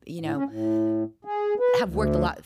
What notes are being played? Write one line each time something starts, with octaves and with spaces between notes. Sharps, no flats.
A2
C#4
A2
G#4
B4
D2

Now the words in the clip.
you know, have worked a lot,